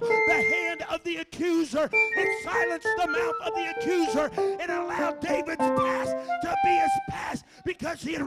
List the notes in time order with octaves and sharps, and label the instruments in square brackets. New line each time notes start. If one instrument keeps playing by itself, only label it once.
[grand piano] A#4
[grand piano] A4 [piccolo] C7
[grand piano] A4 [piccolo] D7
[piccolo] A#6
[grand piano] G4
[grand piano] A4 [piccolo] C7
[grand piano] A#4 [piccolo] A#6
[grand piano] A4 [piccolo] A6
[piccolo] F6
[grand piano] A#4
[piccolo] E6
[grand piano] A4
[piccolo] G5
[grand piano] A#4
A4
G4
F4
D4
D4
[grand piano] C4 [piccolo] A5
[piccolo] D6
C6
E5
F5
G5